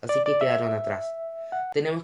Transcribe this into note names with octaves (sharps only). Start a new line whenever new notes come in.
D5
D5
E5
F#5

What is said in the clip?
así que quedaron atrás. Tenemos